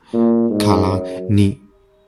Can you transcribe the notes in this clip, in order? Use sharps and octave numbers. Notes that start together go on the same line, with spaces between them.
A#2
G#2
F#2